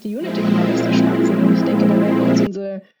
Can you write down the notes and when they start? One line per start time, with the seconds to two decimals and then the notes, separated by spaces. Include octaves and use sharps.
0.18 A#2 F3 G#3 C4 E4